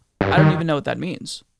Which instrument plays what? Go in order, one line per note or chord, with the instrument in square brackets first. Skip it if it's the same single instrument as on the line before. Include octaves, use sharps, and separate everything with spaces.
[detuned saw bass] G2
D#3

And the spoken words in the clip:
I don't even know what that means.